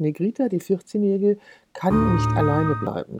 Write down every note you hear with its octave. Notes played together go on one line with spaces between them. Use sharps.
D2 A2 D#4 D#6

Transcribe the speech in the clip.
Negrita, die 14-Jährige, kann nicht alleine bleiben.